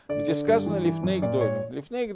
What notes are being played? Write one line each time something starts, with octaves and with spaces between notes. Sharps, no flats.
D3 D5
D3
G2
E3
E3
F#2
A#2 D5
A#2 C#5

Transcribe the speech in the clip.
где сказано לפני גדולים. לפני